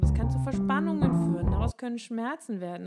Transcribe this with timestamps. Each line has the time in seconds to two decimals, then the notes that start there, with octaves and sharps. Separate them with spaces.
0.02 C#2
0.23 C3
0.53 G3
1.02 E3 F3 A3 C#4
1.42 D1 G1 A2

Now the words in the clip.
Das kann zu Verspannungen führen. Daraus können Schmerzen werden.